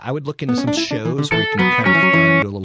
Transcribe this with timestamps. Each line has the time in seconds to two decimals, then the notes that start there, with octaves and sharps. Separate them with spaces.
0.49 B3
0.58 C#4
0.67 D4
0.77 E4
0.91 D4
1.05 E3
1.18 D3
1.32 E3 A4
1.59 F#3 B3
1.85 F#3 C#4
1.95 E3
2.02 F#3
2.13 E3